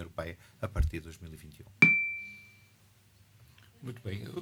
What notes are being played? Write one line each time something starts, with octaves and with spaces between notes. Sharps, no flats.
D7